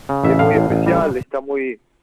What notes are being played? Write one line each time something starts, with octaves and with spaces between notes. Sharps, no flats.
C#3
A1 E5
A2 F5
A1
A1
G3